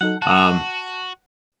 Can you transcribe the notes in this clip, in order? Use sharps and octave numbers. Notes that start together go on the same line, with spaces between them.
F#3 D#4 A4 F#5
F#4 F#5 A5